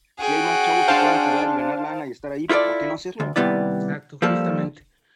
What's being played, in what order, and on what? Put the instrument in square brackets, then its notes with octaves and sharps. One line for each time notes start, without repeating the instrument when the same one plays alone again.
[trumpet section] C#4 F#4 F#5 [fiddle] G#4 G5
[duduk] D4 [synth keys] C5 F5 A5
[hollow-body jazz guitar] E4 F4 A4 A#4 D5
D2
D#2 C3 G3 B3 E4 D5
F3 G3 A#3 A4